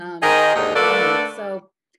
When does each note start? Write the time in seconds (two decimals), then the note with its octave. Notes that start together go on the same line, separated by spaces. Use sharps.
0.23 D#3 G#4 A#4 C5 D#5
0.55 D#2 G#2 D3 D#4 A#4
0.75 D3 A3 A#3 D4 A4 B4